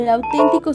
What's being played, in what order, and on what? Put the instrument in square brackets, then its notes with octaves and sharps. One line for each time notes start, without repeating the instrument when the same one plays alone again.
[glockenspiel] A5
A#5
[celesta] A4 C5 E5 A5 C#6 [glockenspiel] B5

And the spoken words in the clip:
el auténtico